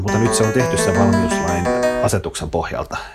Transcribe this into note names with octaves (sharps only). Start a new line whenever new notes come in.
G3
A2
C#4
E3
A3
A#2
E4
G3
C4
B2
D#4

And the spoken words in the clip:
mutta nyt se on tehty sen valmiuslain asetuksen pohjalta,